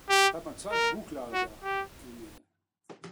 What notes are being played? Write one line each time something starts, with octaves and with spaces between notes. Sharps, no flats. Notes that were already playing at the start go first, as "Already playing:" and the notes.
G4
A#4
F#4
G4